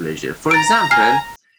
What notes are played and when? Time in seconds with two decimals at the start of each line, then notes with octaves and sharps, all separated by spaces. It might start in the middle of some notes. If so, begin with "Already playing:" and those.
0.51 A#5 A6 D7
0.91 G#5 F6 C7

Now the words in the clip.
leisure. For example,